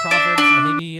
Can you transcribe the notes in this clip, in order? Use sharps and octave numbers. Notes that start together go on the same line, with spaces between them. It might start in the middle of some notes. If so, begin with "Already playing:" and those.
Already playing: E5
D4
D4